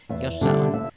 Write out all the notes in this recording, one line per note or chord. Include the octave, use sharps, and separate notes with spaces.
E2 E5
D3 G3 D4
E5